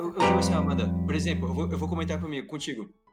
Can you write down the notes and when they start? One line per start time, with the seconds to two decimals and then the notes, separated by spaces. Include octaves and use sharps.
0.20 F2 G3 G4 B4 G#5 A#5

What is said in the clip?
eu, eu digo assim, Amanda, por exemplo, eu vou, eu vou comentar comigo, contigo.